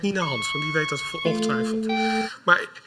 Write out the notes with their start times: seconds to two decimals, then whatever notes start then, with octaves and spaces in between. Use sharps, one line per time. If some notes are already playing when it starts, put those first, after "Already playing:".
0.22 C#6
1.25 A3 F4
1.89 G5